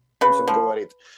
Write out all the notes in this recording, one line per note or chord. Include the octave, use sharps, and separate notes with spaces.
C#3 B4
F3